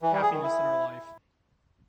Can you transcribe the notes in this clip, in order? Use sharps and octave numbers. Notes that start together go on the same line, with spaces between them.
E3
G3
G#4
D#3
E4